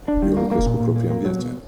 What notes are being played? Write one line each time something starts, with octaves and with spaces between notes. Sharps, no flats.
D4
G3
A#3
A#3
A#2
A#2
A#3
A#3
F#3
B2